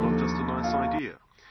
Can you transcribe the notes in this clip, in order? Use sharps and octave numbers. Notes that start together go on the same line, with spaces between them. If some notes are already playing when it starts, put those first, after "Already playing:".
Already playing: D#2 D3 F3 A#3 A4
F4